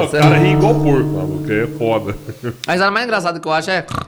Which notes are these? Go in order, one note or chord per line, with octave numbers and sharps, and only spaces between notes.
D3 D#4 E5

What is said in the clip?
Não, o cara ri igual porco, maluco. É foda. A risada mais engraçada que eu acho é